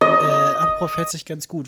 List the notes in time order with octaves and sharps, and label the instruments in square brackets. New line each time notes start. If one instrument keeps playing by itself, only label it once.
[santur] D#5